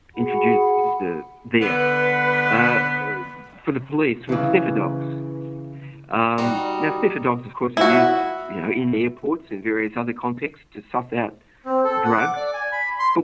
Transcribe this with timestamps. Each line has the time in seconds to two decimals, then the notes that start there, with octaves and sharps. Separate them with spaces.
0.15 F#4 G#4 F#5 B5
1.62 D3 B3 B4
4.29 C#3 E3
6.38 G3 D#4 F#4
7.77 E4 F#4
11.65 C4
11.84 A4
12.04 F#5
12.19 D6
12.36 D5
12.53 G#5
12.72 B5
12.99 C6